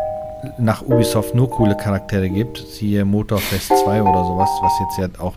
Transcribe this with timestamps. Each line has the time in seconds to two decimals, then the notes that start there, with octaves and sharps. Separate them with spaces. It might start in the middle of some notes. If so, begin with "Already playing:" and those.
Already playing: D#5 F#5 G5
0.91 D#4 F#4 A#4 D5
1.52 A5
1.60 D#5 G5
2.30 D#4 G4 A#4
3.70 D#4 G4 C5 F#5 A5
4.06 F#5 A5
4.40 G5 A#5
4.63 G5 A#5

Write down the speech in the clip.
nach Ubisoft nur coole Charaktere gibt, siehe Motorfest 2 oder sowas, was jetzt ja auch